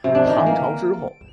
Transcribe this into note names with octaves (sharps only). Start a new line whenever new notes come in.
C3
D4
D#3
E3
A#3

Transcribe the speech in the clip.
唐朝之后，